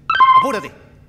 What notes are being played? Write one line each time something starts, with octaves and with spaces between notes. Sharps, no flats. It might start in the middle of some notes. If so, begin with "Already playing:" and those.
E6
G6
C6